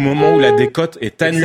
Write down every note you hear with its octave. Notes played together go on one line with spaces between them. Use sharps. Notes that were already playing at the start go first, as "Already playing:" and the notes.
G#4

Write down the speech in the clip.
moment où la décote est annulée.